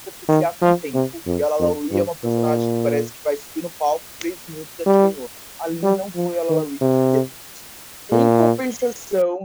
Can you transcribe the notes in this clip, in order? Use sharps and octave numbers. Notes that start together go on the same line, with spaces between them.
D#3
F3
C3
F2
F2
G2
A#2
G3
G3
F3
D#3
C3
A#2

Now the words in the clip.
se apreciar com o tempo. E a Lalawi é uma personagem que parece que vai subir no palco, três minutos já te ganhou. Ali não foi a Lalawi que eu queria ter visto. Em compensação,